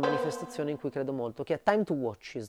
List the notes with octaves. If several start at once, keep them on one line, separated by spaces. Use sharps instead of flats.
A#3 B3 C5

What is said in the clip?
manifestazione in cui credo molto, che è Time to Watches.